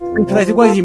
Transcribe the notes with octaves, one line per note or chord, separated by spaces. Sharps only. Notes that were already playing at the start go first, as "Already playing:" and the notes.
Already playing: F4
F2
C3 G3
F3
A#3 F4 A4